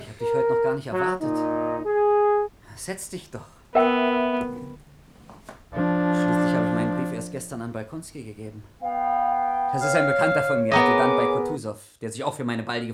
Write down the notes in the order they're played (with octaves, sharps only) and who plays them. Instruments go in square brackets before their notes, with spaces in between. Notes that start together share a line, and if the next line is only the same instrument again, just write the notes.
[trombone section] A#4
F#3
A#2 D#4
G#4
[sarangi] B3 [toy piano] A#4 G5 [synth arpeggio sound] E5
[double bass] F3 D4
[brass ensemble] B3 G5 [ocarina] F5
[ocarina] C#5 [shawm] F5
[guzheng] B3 A#4 D#5 [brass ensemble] G#4 [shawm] D6